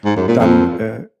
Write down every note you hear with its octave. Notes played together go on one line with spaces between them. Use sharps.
G#2
F#2
A#2
F2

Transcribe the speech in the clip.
dann äh,